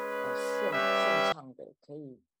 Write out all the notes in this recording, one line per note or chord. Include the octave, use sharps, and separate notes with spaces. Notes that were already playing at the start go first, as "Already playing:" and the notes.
Already playing: G#3 C#4 G#4 B4
G3 C#4 G4 B4 E5